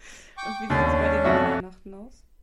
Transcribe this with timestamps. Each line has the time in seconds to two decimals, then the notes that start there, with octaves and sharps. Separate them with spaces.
0.37 G5 C#6 D6
0.70 D#2 C#4 D4
1.24 F2 F#4 E5